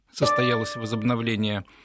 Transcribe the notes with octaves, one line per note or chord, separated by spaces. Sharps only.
D5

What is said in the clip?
состоялось возобновление